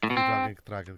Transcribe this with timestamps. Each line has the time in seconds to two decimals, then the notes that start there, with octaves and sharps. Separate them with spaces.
0.03 A2
0.10 B2
0.17 C4